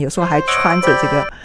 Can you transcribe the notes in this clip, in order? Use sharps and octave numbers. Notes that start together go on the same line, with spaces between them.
C5
C#5 D#5 F#5 E6 D7
G4 C5 D5 B5 G6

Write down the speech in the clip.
有时候还穿着这个